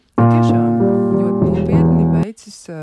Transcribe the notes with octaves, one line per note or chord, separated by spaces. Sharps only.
A#2
A#2
G3
G3
E1
E2